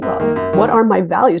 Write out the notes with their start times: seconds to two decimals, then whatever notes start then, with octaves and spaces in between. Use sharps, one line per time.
0.02 F#2
0.20 D#3 A#3
0.36 F#2
0.53 D#3 A#3